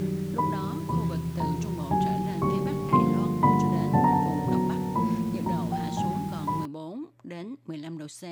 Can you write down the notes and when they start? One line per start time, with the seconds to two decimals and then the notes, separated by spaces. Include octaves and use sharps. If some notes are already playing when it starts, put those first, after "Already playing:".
Already playing: F#2 D#3 G3
0.38 F#2 D#3 G3 B5
0.88 E2 C3 F3 B5
1.40 E2 C3 F3 A#5
1.90 F#1 F#2 D3 G3 G#5
2.41 F#1 F#2 D3 G3 C#6
2.92 G2 D3 F3 A#3 C6
3.42 G2 D3 F3 A#3 B5
3.93 F#2 D3 F#3 B3 A5
4.04 A#5
4.13 A5
4.44 F#2 D3 F#3 B3
4.95 A1 A2 F3 A#3 B5
5.46 A1 A2 F3 A#3 A#5
5.72 G5
5.97 G2 D#3 F#3 G#5
6.47 D#3 F#3 B5